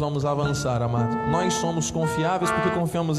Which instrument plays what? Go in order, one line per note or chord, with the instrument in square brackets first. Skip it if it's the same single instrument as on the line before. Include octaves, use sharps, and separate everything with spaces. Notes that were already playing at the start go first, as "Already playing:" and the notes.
[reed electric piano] C#2 F6
[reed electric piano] A#3 [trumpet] A4
[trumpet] A#4
[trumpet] A3 [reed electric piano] D6 F6